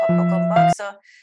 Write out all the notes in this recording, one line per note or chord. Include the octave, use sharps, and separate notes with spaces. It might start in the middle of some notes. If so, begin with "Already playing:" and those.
Already playing: E5
F3
E3 F5